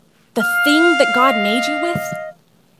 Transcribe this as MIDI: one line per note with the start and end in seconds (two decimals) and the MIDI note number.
0.40 2.32 77
0.40 1.20 89
1.22 2.29 75